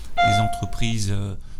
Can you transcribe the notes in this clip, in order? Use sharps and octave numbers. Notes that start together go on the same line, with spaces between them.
F5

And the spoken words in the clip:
des entreprises euh,